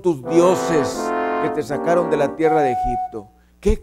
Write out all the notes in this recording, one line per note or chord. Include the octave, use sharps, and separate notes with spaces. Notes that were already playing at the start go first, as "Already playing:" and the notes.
C3 E3 A3 B3
A3 C4 D#4 F4 F#4
A#3 C#4 D4 G4
F#5